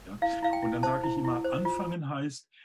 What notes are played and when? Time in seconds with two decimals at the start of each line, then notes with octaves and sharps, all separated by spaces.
0.22 E4 F5
0.42 E4 F5
0.53 G5
0.62 E4
0.83 C5 A5
1.04 E4
1.25 E4
1.44 C5
1.65 F4